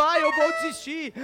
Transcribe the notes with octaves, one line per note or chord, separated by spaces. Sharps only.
D#5
C#6
A#5
E5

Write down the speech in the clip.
ah, eu vou desistir,